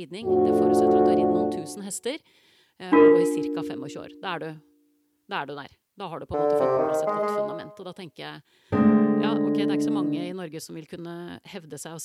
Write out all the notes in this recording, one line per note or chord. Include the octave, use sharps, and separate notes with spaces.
F2 A2 D4 F#4
D4 F4 A#4
D3
C3
D#3
G#3
G#3
D3 G#3 A3 C4 D4